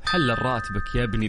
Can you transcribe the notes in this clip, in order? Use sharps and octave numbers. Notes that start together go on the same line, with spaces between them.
D#6 G6 A6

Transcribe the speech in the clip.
حلل راتبك يا ابني